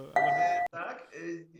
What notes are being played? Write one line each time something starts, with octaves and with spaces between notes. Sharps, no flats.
F5